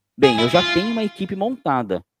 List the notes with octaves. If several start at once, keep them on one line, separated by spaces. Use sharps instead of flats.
G#4
E4
F4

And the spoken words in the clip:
Bem, eu já tenho uma equipe montada.